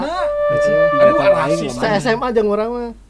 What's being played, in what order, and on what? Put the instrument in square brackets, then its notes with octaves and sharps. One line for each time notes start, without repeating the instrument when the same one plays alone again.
[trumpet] D5